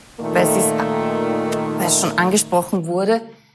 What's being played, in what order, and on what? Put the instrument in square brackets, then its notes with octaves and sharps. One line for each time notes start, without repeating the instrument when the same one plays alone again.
[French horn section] A#2 D#3 A3